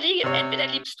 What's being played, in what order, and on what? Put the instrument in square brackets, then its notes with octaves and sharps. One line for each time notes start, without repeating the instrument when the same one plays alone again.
[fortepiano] C3 C#5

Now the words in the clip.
Liebe. Entweder liebst